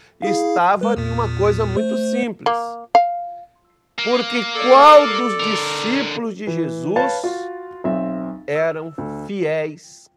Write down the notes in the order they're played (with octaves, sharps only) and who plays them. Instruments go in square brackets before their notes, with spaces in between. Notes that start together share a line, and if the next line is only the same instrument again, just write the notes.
[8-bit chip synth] E4 G#4 F5
G#3 B4
E2 A#2
A3 C5
[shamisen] A#3
F5
[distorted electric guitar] A#3
[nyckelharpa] A4 D5
[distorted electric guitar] D3 A#4
[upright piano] E3
B4 C#5 F5 A5 A6
F4 F#4
B1 C4 E5
E6
D2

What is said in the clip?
estava em uma coisa muito simples. Porque qual dos discípulos de Jesus eram fiéis,